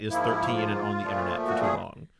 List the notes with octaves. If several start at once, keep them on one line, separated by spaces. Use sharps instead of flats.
G#2 F3 A#3 E4
F4
A#2 F3 A3
F#4
G#4